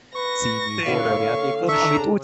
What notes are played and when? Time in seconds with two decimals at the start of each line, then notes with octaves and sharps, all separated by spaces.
0.15 B4 C#6 A#6
0.86 D3 A#3 E4 C#5 F5
1.68 D4 E5 A#5 C#6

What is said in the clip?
című Tényleg, horrorjátékot, amit úgy volt.